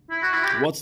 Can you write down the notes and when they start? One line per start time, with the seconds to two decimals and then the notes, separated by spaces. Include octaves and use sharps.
0.11 E4
0.22 F#4
0.33 E4
0.44 G4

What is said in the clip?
What's